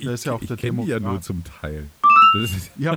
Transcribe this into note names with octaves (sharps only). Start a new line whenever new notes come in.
D6
E7
E6
F7